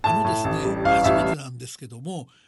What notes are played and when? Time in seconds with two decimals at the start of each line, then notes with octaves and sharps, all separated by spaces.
0.04 A2 A5
0.25 A2
0.44 A1
0.65 G3
0.85 A1 F5
1.04 A1 E5